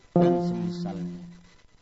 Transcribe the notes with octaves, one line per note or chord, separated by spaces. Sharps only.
F3